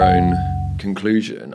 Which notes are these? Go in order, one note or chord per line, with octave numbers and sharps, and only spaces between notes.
C#2 F#2 F#5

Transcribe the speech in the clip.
own conclusion,